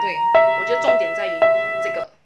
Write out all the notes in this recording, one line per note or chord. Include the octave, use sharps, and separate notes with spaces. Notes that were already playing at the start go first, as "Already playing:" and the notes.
Already playing: A#5
E5
E5
E5